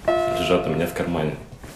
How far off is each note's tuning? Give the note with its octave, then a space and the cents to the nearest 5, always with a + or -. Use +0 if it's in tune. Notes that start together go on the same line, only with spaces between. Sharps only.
F4 +5 E5 -35